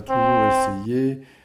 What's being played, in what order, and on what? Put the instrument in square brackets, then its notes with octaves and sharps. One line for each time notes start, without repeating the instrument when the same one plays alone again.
[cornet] C4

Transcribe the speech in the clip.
toujours essayé